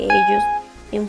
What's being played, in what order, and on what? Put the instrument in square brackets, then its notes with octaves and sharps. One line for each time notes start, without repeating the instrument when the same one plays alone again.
[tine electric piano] G#5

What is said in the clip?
ellos en